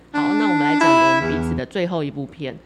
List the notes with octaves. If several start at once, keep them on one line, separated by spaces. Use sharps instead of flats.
D4
E4
E2